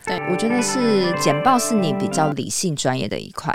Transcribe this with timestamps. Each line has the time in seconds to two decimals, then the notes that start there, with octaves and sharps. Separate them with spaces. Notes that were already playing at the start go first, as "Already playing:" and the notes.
0.07 A4
0.17 D3 G4
0.50 G3 A4
0.59 B4
0.68 A4
0.81 C4 B4
1.04 D5
1.14 D3 C5
1.30 D5
1.46 D3 E5
1.78 G3
2.11 C4 F5